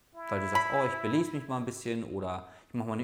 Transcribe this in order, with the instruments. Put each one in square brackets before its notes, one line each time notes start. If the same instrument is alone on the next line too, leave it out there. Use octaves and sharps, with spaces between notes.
[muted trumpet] E4
[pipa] B5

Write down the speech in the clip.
Weil du sagst, oh, ich belese mich mal ein bisschen oder ich mache mal eine